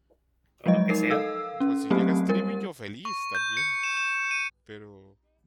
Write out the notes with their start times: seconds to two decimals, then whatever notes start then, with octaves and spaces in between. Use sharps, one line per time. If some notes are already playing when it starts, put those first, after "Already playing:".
0.66 F3 F#3 G#3 D#5
0.89 D#4 A#4 C7
1.10 A4 F5 E6
1.60 C#4
1.90 F#3 A3 A#3 C4 G4
2.29 G3 A#4
3.05 C#6
3.35 G6
3.57 C#7
3.83 E7
3.97 E7
4.31 D#7